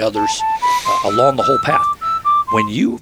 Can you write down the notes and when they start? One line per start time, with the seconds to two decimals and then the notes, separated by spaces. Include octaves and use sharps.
0.15 A5
0.39 A5
0.61 B5
0.84 C6
1.08 E6
1.39 E6
1.70 D6
2.01 E6
2.24 D6
2.47 C6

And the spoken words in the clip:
others uh, along the whole path. When you